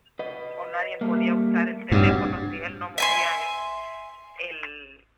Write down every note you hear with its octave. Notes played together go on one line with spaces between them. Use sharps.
B4 D#5
G3 A3 A#3
G2 C4 F#4 C#5
E5 G#5 C6